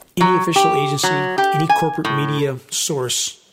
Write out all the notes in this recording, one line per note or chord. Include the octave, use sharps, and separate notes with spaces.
F#3
G4
F#3
G4
G#5
A2